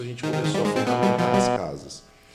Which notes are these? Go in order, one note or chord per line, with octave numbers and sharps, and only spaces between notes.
G#2 D#3
D#3
D#3
G#2 G3
G#3
C4
B2 B3
G3
B2 F3
G3